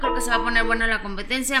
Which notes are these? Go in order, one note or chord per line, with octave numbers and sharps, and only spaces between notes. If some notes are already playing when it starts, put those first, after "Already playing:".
E4 A#4 E5 B5
E4 A#4 E5 B5
E4 A#4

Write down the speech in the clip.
Creo que se va a poner buena la competencia.